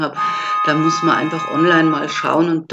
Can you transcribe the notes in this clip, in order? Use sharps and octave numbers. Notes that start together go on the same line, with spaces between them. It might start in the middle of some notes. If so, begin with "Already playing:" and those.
G#5 A5 C6 C#6 D#6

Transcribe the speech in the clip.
habe, da muss man einfach online mal schauen und